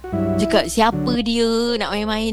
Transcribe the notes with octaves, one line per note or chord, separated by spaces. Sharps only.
F#4
G2 F#3 E4
D3 F#3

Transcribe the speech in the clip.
Cakap siapa dia nak main-main.